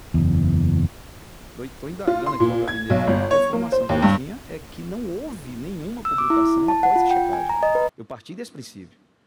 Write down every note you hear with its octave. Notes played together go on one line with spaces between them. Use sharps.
F#1 E2
F4
C6
A#2
G#6
B1
G1
C#5
A#3
C5
D#2
G2
E6
D6
E4
A5
F#5
F4
G5
G#5
A#5
D#5
B4